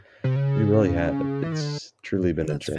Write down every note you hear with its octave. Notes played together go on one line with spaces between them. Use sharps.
C3
C#3
E3
D#3
D3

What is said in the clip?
We really have. It's truly been Let's a journey.